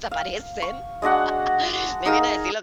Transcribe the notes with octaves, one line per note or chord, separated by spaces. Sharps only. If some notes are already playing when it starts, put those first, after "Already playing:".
F5
C#6
G#3 D4 F#4 F#5
D#4 G#4 A#4 F5